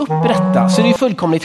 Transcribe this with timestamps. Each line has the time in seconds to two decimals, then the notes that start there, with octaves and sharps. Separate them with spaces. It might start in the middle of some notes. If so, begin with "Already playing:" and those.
0.10 D#3
0.20 E3
0.31 F#3
0.74 F3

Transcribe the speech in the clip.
upp i detta så är det ju fullkomligt